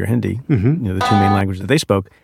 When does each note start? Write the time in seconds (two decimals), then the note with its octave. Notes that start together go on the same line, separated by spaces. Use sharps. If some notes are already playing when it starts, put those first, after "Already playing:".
1.01 A1 B3 G5